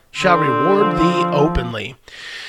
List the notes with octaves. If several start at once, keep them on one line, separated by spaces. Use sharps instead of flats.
D3 C4
F3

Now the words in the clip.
shall reward thee openly.